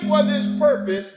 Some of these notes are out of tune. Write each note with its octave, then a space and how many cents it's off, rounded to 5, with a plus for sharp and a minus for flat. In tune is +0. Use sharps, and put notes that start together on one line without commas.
G#3 -35 B3 -5